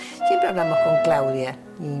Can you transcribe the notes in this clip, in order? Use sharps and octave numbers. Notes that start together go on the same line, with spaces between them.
F5
E5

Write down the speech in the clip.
Siempre hablamos con Claudia,